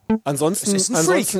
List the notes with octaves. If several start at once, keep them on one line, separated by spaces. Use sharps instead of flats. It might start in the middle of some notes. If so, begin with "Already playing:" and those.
A3